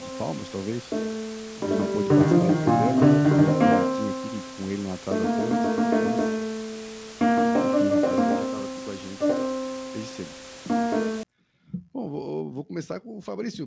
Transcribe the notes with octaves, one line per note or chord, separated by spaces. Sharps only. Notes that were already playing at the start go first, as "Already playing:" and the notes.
Already playing: C4
A3
G3
A3
G3
D3
D#3
F3
D#3
A#2
C3
C3
D3
D#3
D3
D#3
C4
A#3
C4
A3
A#3
A3
A#3
A3
A#3
A3
A#3
A3
A#3
A#3
C4
D4
D4
C4
A#3
C4
D4
C4
A#3
A3